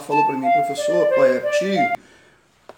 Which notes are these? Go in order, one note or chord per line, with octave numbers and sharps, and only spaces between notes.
A5
F5
D5
D5
D5
C5
D5
F5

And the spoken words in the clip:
falou para mim, professor, olha, tio,